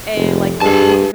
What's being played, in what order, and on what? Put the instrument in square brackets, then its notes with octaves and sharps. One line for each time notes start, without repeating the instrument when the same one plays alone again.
[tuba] F1
[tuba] G2 [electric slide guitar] G#4 A5